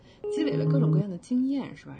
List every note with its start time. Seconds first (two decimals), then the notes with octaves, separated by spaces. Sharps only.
0.24 G#4
0.37 C#4
0.52 D#3
0.67 D#3
0.82 D#3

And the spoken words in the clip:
积累了各种各样的经验，是吧？